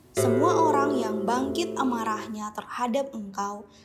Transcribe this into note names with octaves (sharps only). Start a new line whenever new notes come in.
A2 F#4 G4 C5